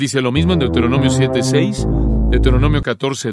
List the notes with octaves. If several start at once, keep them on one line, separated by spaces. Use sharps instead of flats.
E2
C3
A1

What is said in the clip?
dice lo mismo en Deuteronomio 7, 6, Deuteronomio 14,